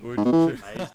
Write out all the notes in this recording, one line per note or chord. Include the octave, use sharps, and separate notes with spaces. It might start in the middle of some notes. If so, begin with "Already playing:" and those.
G#2
B2
E3